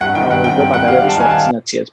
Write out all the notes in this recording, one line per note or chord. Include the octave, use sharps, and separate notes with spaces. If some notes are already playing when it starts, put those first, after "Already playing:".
G2 F#5
D#3 G5
G2 F#5
C4 G5
G2
G2 F#5
G3 F5
G3
A5
D#3 G#5
A5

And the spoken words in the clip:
უკვე პატარების ვაქცინაციას.